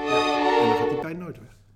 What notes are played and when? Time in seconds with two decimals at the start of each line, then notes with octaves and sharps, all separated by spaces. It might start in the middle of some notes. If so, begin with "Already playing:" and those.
Already playing: D4 F#4 A4
0.10 D#5 D#6
0.43 A#4 A#5